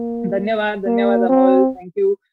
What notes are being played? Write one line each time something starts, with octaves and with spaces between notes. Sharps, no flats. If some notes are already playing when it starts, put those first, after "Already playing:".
Already playing: A#3
A#3
C4